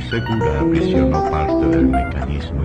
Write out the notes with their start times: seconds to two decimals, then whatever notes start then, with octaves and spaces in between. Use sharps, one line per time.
0.12 F#6
0.26 A#5
0.41 A#4
0.60 E3
0.81 F#3
0.94 C4
1.14 G4
1.49 E4
1.66 E3
1.81 C3
1.93 F5